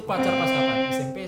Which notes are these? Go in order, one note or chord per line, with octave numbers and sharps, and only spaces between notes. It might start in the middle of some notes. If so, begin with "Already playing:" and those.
C4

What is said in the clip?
pacar ya. pas kapan? SMP